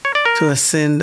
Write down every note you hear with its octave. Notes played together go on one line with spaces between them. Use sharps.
C#5
D5
A#4